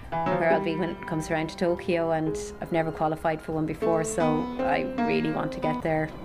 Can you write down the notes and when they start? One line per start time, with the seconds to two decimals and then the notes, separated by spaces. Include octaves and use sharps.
0.12 E3
0.26 F#3
0.32 F3
0.50 G3
2.26 G#3
3.82 A3
4.20 B3
4.59 C4
4.98 A#3
5.37 C4
5.62 B3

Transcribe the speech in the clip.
where I'll be when it comes around to Tokyo, and I've never qualified for one before, so I really want to get there